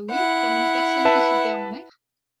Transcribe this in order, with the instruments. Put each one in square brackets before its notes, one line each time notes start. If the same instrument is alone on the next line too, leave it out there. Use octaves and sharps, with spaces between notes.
[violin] E4 F#5
[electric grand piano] B4 E5 A5